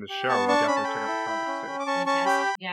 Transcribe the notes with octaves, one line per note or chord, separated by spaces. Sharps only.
G4
B3 A5 C#6
D4 A5 C#6
C#4 B5
A5
A4 G5 B5
E4
E4
C#4
C#4
D6
C#4 A5 C#6
C#4 A5 C#6
G4 G5 B5